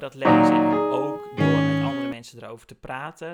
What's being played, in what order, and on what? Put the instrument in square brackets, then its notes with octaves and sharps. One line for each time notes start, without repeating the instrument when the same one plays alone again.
[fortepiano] A#2 D#3 F#3 [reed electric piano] D#4 D5 A#5
[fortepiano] G#4
[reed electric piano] G#2 D#3 [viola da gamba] C#4